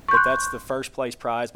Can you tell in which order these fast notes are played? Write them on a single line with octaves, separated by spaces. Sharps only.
C#6 G6 C6 F#6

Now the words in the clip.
But that's the first place prize.